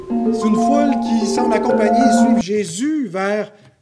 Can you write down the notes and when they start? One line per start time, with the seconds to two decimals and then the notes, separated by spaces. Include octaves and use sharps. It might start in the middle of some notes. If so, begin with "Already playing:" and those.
Already playing: F#4
0.10 A#3 D#4
0.26 A#3 A4
0.42 C6
0.58 F5
0.74 C5
0.89 G#5
1.06 D#4
1.21 G4
1.37 D#4
1.54 A#4
1.69 A3 C5
1.86 F5
2.01 A#3 C5
2.18 A#5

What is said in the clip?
C'est une foule qui semble accompagner et suivre Jésus vers